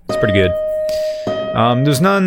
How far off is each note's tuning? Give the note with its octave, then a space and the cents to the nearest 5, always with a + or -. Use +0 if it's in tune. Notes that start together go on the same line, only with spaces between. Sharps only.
D#5 -5
D#5 +20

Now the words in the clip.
It's pretty good. Um, there's none